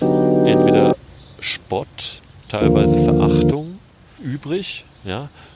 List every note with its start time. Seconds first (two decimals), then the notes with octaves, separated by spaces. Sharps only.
0.01 D3 F#3 B3 D#4 G4
2.61 D#2 D3 F3 A#3